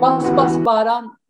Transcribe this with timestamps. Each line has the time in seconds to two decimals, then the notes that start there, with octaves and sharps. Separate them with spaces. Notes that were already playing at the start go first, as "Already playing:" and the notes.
Already playing: E3 B3 F#4
0.21 E3 B3 F#4 B4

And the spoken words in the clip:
bas bas bağıran